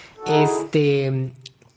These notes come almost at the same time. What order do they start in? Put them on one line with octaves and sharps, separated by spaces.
A4 F#4 D#4 G#4 E4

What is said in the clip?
Este.